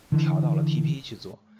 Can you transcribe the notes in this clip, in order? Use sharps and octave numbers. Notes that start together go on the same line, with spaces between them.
D3 E3